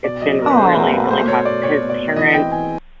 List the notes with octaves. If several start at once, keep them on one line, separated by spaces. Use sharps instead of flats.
B2 D5
F#3 D#5
B2 A#4
B4
B2 C5
A3 A#4
B2 B4
A3 C5
B2 C#5
B2 D5
B2 C#5
B2
D5
B2
E3 D#5
C4 G5
E3 G#5